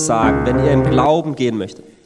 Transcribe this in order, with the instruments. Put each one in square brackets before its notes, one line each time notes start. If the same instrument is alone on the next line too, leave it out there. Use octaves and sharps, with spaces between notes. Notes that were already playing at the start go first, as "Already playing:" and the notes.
Already playing: [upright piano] D#3
C#2
C3
D#3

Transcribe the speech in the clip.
sagen, wenn ihr im Glauben gehen möchtet,